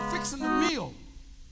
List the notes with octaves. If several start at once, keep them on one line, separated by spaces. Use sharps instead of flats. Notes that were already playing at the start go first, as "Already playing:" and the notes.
Already playing: C#3 G#3 B3
G#3 B3 D#4 F#4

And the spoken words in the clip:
fixing the meal.